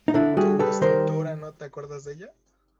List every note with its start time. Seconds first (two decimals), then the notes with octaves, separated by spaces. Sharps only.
0.08 D#4
0.14 D3 D4 E4
0.37 G3 F#4 G#4
0.59 G3 A4 B4
0.81 D#3 A#4 C5